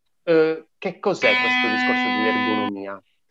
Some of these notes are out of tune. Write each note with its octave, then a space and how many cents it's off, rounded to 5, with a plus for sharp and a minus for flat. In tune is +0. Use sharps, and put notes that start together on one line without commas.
B3 +30